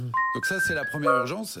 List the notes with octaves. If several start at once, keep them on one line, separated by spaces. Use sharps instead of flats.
C6 A#6
G6
G6
G#6
B4 C5 D#5 C#6 D#6 F6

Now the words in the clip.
Donc ça, c'est la première urgence.